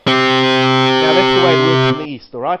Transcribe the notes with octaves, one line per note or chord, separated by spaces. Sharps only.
C4 G4